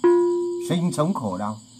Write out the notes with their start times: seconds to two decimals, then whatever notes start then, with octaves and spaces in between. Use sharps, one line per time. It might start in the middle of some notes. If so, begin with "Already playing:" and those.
0.04 F4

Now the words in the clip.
Sinh sống khổ đau